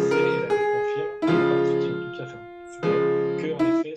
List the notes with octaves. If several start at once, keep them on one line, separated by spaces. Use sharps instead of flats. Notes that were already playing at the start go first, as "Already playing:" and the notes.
Already playing: C#3 F3 G#3
A#4
G#4
E4
C#3 F3 G#3 F4
C#3 F3 G#3
E4